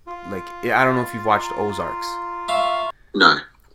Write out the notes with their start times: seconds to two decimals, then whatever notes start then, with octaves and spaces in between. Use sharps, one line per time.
0.07 F4
0.82 A6
1.35 A#5
2.48 E5 F5 C#6